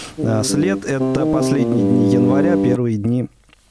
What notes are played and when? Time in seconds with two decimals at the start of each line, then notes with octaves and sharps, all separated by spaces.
0.18 D#3
0.23 C3
0.48 G2
1.00 C3
1.20 D#3
1.39 C3
1.58 A#2
1.77 G2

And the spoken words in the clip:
э, след. Это последние дни января, первые дни